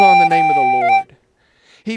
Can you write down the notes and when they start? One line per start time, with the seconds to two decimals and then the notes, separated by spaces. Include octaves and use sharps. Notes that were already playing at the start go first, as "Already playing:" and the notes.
Already playing: G5
0.30 G5
0.82 F5
0.89 G5